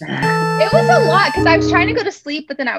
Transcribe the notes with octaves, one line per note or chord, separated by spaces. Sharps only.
E3 A4 A5
D3 G#3 A3 A#4
E2 A#2 D#4 G#4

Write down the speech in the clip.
it was a lot because I was trying to go to sleep, but then I